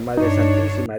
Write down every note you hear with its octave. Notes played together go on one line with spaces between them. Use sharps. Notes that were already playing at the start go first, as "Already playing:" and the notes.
G2 D4 D#4 C#5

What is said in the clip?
Madre Santísima,